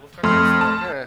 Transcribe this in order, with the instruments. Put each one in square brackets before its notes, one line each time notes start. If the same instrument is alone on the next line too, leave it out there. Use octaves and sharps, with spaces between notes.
[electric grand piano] F2 [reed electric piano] A3 C6 F6
[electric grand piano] A5